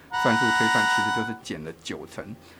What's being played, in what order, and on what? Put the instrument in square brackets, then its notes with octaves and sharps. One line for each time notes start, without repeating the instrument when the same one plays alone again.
[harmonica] F#5 A#5 B5